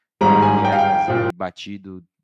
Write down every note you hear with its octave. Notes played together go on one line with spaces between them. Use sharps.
G#1 G#2 G3 A#5
G#5
G5
F5
G5
A#2 F3